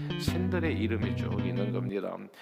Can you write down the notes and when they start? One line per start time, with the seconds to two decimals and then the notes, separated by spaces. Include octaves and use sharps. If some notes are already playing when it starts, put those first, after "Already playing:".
Already playing: D3
0.10 F3
0.27 F#2 B3
0.65 F#2
1.02 B2 A#3
1.20 A#3
1.31 A3
1.38 B2 A#3
1.56 A3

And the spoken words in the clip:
신들의 이름이 쭉 있는 겁니다.